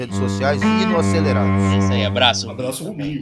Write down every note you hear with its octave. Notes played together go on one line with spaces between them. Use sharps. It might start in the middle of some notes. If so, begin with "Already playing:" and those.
G2
A3
G2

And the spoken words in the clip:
redes sociais e no Acelerados. é isso aí, abraço. Abraço, também.